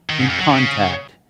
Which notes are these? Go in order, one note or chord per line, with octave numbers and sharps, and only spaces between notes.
D#3
G#2
F2
F#3
C#3